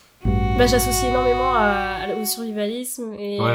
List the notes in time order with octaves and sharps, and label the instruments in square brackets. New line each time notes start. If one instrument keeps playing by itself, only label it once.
[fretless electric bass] A1 G2 [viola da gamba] F#4